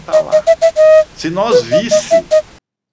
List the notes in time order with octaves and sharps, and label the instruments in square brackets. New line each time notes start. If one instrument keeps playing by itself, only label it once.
[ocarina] D#5
D#5
E5
E5
D#5
B4
D#5
D#5
E5
D#5